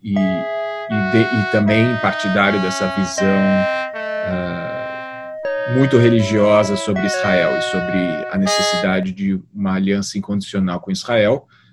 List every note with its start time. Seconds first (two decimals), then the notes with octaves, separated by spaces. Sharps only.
0.16 G#4 E5
0.92 F#4
1.67 D#4 E5
2.43 C#4
3.18 C4 D#5
3.94 A3
4.31 C4
5.45 D#4 C#5
6.20 E4
6.95 F#4 E5
7.05 D#5
7.14 C#5
7.24 D#5
8.46 G#4 D#5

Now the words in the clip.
e, e, e, também partidário dessa visão uh, muito religiosa sobre Israel e sobre a necessidade de uma aliança incondicional com Israel,